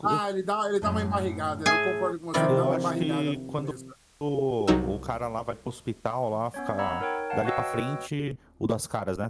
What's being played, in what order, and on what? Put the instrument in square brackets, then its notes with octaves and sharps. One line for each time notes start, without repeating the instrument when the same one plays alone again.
[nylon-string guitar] F#2 A2
[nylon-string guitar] A2 E5 [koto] G#4 G#5
[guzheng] C3 D#3 F3 E4 D5 D#5
[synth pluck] C2 F#3 D#4 E6
[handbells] B3 C#4 C#5
F#5 A#5 B5 E6 G#6
D#4 A#4 C#5 G5
F5 F#5 A5
F#4 B4 C#5 D#5 G5 E6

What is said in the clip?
Ah, ele dá, ele dá uma embarrigada. Eu concordo com você. Ele eu dá uma acho que quando o cara lá vai pro hospital lá, fica dali pra frente, o das caras, né?